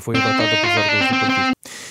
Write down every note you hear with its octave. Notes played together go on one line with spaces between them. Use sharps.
C4
D#4
F4
D#4
D4
C4
C4
C4